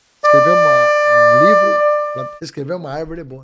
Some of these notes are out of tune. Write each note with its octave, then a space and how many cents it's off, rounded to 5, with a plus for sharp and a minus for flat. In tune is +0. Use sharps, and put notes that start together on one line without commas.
D5 +20